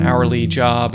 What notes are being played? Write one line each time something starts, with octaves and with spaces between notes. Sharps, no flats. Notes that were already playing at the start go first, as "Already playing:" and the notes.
Already playing: F#2 E3